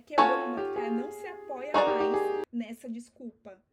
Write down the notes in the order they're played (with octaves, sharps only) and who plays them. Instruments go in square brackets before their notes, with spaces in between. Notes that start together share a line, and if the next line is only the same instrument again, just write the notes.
[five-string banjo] C#4 F#4 A4 C#5 [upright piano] F4
[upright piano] G4
G#4
[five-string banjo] D#4 F#4 A#4 D5 [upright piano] G#4
[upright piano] G4
G4
G#4